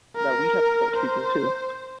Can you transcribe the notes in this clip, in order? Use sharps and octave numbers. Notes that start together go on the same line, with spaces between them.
A#4
C5